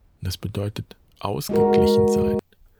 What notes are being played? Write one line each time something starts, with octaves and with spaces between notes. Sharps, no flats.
G#3 F#4 A#4